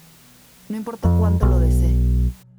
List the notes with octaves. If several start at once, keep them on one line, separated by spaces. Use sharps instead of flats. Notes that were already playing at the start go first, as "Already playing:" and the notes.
F2
B1